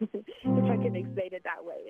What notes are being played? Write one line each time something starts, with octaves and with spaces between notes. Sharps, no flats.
A#2 G3 C4